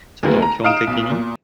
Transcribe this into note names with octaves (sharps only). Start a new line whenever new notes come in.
D2 D#3 F#3 G#3 A#3 B3
A#5
D#4 F5 D#6 D7 E7
B1
A#2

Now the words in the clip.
ちょっと基本的に